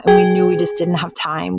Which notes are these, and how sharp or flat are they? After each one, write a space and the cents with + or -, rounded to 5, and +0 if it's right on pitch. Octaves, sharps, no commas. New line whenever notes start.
G#4 +0 G5 +0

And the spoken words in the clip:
And we knew we just didn't have time.